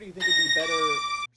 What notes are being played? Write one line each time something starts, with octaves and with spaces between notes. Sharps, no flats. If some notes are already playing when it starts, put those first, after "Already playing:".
A#6
D6